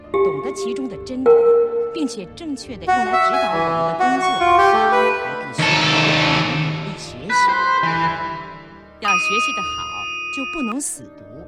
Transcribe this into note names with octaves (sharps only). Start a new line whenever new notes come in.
G4
A#4
F#4
E5
G#5
E3
F#4
C#6
F4
G4
A3
B4
D#2 A4
B4
C5
E3
D#6 D#7